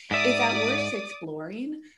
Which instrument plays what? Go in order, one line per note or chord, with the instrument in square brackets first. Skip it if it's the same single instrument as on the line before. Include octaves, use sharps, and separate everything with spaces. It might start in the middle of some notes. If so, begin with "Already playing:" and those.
[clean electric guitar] G#2 E5 [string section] D5 D6 D#6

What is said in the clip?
is that we're just exploring